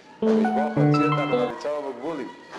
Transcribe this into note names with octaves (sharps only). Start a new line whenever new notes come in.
A3
F#5
D3
E6
C6
B3